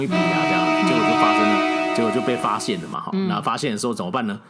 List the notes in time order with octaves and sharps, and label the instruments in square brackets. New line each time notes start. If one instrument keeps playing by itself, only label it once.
[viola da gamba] D#4 E4 F#4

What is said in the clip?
一笔啊，这样子，结果就发生了，结果就被发现了嘛，哈，然后发现的时候怎么办呢？